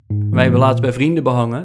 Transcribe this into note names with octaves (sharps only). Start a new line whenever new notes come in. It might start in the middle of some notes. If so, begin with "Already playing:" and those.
G#2
E3 A3
A#2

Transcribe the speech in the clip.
Wij hebben laatst bij vrienden behangen.